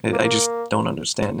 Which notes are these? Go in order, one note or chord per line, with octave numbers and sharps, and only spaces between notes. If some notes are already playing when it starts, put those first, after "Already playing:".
A#3
F3
A#3